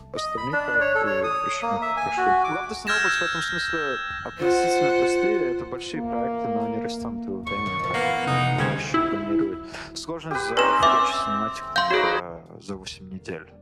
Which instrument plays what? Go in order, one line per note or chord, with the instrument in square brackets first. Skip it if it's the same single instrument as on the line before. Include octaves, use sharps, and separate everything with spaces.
[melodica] D#5
B5
D4
C#5
A4
C#5
D#6
A#3
E5
G#5
F#4
D6
[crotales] E6 F6 G6 G#6 A#6 E7
[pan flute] F4 [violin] C5 F#5
[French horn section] A#3
[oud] F#2 [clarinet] C#6
[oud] F#2 D#3
F2 F3
[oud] E3 B3 F4 [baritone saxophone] A#3 [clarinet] F#5
[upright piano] F1 [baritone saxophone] D#4
[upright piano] D2 G3 G#6 [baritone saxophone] C#3 [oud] C4 C#4 C5
[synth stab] E4
[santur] G4 B4
[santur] C4 C#4 D#4 [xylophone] B4 E7
[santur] C4 E6 [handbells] E5 [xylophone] D6
[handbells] F5 [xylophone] C6 G6
[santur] D#4 B4 C#5 [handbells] F#4 G#4